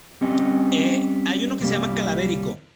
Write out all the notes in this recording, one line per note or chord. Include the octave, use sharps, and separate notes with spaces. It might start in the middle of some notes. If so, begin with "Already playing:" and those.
G3 C4 C#4 D#5
C2 G3 A#3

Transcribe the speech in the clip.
Eh, hay uno que se llama Calavérico.